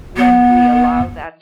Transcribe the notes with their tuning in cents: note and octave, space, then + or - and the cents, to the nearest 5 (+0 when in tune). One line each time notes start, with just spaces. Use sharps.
B3 -20